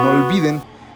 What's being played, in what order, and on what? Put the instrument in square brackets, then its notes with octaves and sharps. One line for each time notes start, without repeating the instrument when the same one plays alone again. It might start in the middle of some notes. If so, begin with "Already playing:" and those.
Already playing: [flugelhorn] B3 [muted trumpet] F#4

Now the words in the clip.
No olviden